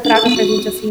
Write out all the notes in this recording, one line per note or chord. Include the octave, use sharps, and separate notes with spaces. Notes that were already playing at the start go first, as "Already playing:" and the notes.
D4
A4
B3
F#4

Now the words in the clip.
traga para a gente assim,